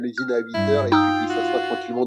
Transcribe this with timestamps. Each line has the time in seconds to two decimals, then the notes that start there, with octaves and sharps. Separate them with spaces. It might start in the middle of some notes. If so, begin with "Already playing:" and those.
0.18 F6
0.54 G2 E4
0.92 D#4 F4 G5 D#6 E6
1.30 F#4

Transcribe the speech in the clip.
l'usine à 8 heures et puis ils s'assoient tranquillement